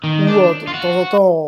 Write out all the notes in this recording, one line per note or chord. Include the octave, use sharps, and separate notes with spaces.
D#3
D4
F4
F#4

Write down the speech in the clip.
ou en de temps en temps